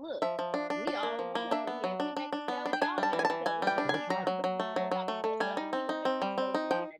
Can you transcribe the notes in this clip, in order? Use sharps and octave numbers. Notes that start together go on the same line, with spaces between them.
F3 E5
F3
D4
D4
D4
A#3
F3
A#3
D4 E5
B3
F#3
D4
D4
D4
B3
D4
G5
D4 G#5
G3
A5
E3
G#5
A5
E3
E3 G#5
G3 G5
D4
D4 G#5
F#3 A#5
F#3
F#3
A3
F#3
F#3
A3
A3
G3 G#5
D#4
C4
D#4
C4
G3
C4
D#4
F3 G5